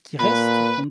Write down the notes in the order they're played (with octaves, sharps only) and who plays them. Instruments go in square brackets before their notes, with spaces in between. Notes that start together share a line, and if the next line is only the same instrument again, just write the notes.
[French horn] A#2 [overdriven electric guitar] B4